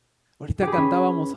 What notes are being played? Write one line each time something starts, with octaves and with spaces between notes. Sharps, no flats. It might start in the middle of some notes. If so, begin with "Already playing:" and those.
G4
G#4
B4
C#4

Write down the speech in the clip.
Ahorita cantábamos,